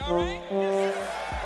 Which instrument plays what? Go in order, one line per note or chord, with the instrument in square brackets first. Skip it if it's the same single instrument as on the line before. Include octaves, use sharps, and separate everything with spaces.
[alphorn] F3
G3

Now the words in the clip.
all right? Yes.